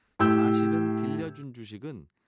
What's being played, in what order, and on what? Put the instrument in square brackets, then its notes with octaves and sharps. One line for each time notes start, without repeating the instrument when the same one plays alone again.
[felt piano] A2 G4 E6 G6